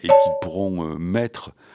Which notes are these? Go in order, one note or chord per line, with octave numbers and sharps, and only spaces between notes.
C#5 D5 A5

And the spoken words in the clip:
et qu'ils pourront euh, mettre